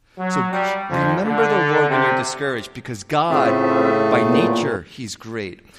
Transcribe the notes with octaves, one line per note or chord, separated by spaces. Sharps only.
F#3
G3
F2
D3
C3
A2 C#3 A3 C4 F4 E5
A#2 B3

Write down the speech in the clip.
So remember the Lord when you're discouraged because God, by nature, He's great.